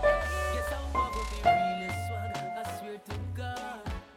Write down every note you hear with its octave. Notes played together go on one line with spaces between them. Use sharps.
D5
C6
F5